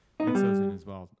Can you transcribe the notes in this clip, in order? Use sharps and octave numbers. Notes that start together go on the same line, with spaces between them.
D#4
B3
G3